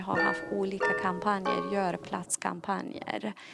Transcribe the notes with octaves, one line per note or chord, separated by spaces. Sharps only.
E4 B4 D#5 G#5
G#4 B4 D#5 A#5
G#4 C#5 G#5 C#6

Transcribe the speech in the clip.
har haft olika kampanjer, gör platskampanjer.